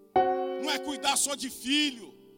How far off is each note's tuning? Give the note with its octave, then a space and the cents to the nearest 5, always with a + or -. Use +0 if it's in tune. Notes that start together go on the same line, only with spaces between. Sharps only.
C4 +25 F#4 +0 F#5 +20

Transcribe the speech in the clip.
Não é cuidar só de filho,